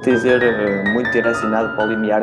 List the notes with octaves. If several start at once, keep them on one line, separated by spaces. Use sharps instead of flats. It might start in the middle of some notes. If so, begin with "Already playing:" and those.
Already playing: A#2 F#3 A#3 G#6
G6
G#6
A#6
A6
B6
A#6
A6
F6
D#6
E6
F6
F#6